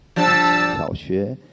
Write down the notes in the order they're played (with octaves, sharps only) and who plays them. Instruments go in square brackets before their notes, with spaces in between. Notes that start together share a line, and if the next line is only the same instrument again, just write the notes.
[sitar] F3 G3 D4 [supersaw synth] A5 E6